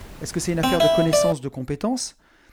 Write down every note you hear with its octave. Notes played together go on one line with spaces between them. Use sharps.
C4
E4
D5